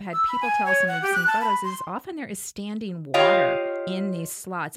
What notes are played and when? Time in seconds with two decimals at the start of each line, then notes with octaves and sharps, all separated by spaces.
0.13 E6
0.28 B5
0.41 G#5
0.66 C#5
0.88 F#5
1.02 G4
1.14 F#6
1.27 A5
1.41 B5
1.64 C6
3.14 F4 G4 C#5 D#5 F5